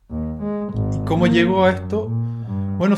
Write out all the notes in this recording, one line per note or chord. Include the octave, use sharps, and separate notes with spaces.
D#2
G#3
G#1
A#3
F#2
A#2
G2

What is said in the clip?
¿Y cómo llegó a esto? Bueno,